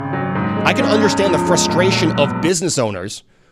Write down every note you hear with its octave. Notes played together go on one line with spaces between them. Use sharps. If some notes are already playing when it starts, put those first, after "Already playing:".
Already playing: G#1 C#3
F#3
G#2
G#3
C#4
E2
F3
G#3
A#1
F#3
B3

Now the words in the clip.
I can understand the frustration of business owners